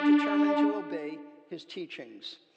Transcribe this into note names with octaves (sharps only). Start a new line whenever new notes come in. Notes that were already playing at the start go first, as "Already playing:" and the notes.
Already playing: D4